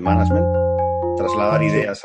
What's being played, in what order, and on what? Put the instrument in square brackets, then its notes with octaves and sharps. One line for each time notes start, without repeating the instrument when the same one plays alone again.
[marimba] F2 F3 [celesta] G#5
[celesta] C5
C5
G#5
F4
C6
[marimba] D#3 [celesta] D#5